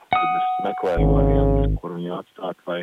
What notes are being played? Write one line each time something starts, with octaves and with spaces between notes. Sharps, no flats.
F#5 D#6
G#1 C#3